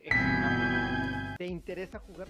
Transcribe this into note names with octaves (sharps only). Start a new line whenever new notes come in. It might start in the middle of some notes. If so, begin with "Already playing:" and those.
G1 B2 E3 C4 G#5 G6 B6